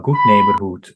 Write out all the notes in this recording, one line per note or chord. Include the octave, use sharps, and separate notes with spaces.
B5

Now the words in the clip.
good neighborhood